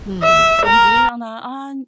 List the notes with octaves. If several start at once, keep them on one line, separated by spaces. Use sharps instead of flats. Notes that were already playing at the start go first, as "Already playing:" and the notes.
E5
A#4